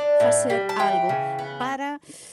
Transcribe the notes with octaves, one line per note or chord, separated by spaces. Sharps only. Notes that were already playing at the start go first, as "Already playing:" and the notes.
Already playing: D4 A5
A2
G3
A5
E3 G5
C#3
B3